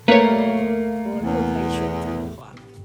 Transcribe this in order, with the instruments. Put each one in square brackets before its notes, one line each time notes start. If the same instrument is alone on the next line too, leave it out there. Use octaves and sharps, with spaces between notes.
[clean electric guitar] A3 A#4 [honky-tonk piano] A#3 [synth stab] B4 C#5
[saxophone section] E2